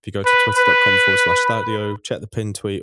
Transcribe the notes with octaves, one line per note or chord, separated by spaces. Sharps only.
B4
B4